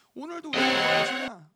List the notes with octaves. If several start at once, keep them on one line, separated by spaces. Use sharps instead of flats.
C4 G4 C#5 D#5 F#5